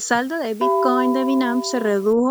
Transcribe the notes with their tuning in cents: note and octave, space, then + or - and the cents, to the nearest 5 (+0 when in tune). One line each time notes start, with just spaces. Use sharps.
G4 -20 E5 +40 B5 +20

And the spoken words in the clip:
saldo de Bitcoin de Binance se redujo